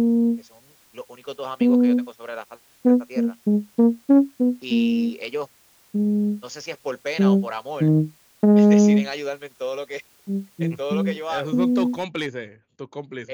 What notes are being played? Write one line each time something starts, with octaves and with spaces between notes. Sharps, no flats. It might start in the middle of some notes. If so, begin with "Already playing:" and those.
Already playing: A#3
B3
B3
A#3
G#3
A#3
C#4
B3
A#3
G#3
G3
D#3
G#3
G3
E3
G3
B3